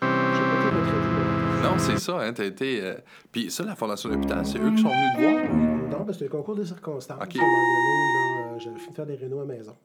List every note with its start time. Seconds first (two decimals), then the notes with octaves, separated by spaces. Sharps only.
0.02 C3 E3 G3 C4 C#4 G4
0.71 E2 G#2 C3 E3
4.08 C#2
4.57 A3
4.89 G5
5.18 D#4
5.49 D#2
7.39 E4 F4 G#5 A#5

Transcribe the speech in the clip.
j'ai pas été retraité longtemps. Non, c'est ça, hein, t'as été... euh, Puis ça, la Fondation de l'hôpital, c'est eux qui sont venus te voir ou... Non, mais c'était un concours de circonstances. À un moment donné, là, euh, j'avais fini de faire des rénaux à maison.